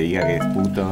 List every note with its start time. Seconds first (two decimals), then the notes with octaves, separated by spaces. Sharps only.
0.22 D3 E5
0.40 G3 B3
0.58 G3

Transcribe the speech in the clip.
diga que es puto.